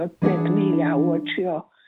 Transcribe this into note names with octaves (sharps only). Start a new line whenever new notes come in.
E3 D4 G#4 F#5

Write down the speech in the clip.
od pet milja uočio